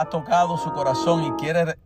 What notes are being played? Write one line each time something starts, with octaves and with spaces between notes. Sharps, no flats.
A4 B4 D5
A#4 C#5
F#2 C4 D#4 F5
E4 A4 C5 D#5
A3 A#5
G#4